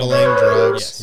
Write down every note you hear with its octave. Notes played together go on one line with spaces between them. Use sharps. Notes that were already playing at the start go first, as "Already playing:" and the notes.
C#5
B4
A#4
G4